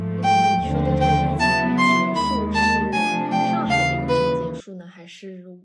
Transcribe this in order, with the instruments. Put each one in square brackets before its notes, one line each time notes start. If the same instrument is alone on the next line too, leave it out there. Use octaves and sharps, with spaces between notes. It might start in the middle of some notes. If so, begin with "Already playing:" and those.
Already playing: [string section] G#2 F3 A3
[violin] G5
[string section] D#2 D3 F3 A3 C4
[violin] G5
[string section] C#3 F#3 B3 E4 [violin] A5
[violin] C6
[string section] D#2 D#3 G#3 [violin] B5
[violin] A5
[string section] C3 F3 A3 D4 [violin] G#5
[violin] G5
[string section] D#2 C#3 E3 [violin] F5
[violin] B4